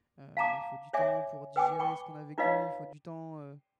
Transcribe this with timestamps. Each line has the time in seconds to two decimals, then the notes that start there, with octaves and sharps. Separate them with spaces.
0.37 F5 A5 A#5 D6
0.93 C#5 D5 E5 G#5 D6
1.56 B4 G5 G#5 D6
1.79 G5 B5 C#6 D6
2.38 D#4 F4 B4 C#5 D#5 F5